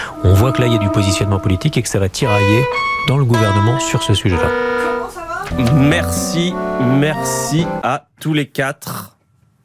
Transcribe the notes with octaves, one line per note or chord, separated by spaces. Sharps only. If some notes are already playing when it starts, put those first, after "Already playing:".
D#4 E4
B4
C#6
E4
B3 A#4
E1 E2 B3 D5
F2
F#3 C4
A3 D4 F#4
C3 A#3 A#5
E3 F3 G3 C4 D4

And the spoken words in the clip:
on voit que là il y a du positionnement politique et que ça va tirailler dans le gouvernement sur ce sujet-là. Comment ça va? Merci, merci à tous les quatre.